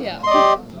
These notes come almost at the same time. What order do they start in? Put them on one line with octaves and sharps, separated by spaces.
C6 D#5 D5 G4